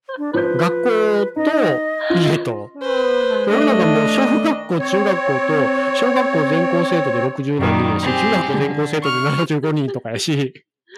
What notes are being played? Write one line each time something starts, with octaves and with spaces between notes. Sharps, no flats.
D4
F3 B4 C5 G6
D#4 D#5
F4
B4 C5
A3 D4 D#5
C4 C#5
F#2 A#2 D#3 G3
C4 G4 G#4
D3
C#6 F6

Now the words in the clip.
学校と家と。俺なんかもう小学校、中学校と、小学校全校生徒で60何人やし、中学校全校生徒で75人とかやし、